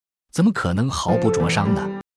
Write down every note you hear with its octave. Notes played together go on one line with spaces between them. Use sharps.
F3
A4
E2
G3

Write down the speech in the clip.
怎么可能毫不灼伤呢？